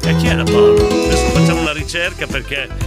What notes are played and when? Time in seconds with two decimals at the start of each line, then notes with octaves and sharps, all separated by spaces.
0.03 E2 B4
0.47 G#3 G#4
0.80 F#4
0.91 B3 E4
1.12 F#4
1.35 E3 C#5